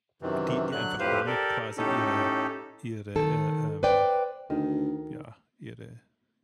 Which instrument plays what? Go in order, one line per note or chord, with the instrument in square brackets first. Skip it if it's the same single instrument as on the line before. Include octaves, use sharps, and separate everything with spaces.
[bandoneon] F#2 C3 D#3 E3
D3 F#3 F#6
F2 A2 G4 B4 C5 F5
G4 A4 A#4 D5
A2 C#4 D#4 G4 A4
[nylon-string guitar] D#3 A4
B4 C5 D5 G5
[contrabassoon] D2 [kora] D#3